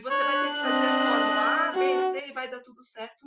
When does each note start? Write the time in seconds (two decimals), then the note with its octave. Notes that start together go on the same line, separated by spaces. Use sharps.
0.11 D4 C#5 F#6
0.65 C4 D#5
1.74 F#4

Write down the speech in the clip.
você vai ter que fazer a fórmula A, B, C e vai dar tudo certo.